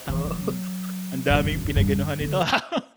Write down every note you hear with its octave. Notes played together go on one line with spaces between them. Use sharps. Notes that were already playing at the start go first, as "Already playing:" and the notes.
E3
F#3
G2
F#2
F#2
G2
G2
D3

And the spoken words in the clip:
Tangin, Oo. ang daming pinaganuhan nito.